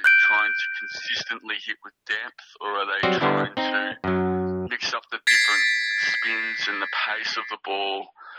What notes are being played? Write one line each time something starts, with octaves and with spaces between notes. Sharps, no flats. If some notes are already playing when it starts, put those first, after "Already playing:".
F#6 G6 D7
F#3 G3 C4 F#4 C5 D5
D3 G3 B3 D4 E4
C4 D#4
F#2 F#3
G#6 A6 B6 C7 D7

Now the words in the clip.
trying to consistently hit with depth, or are they trying to mix up the different spins and the pace of the ball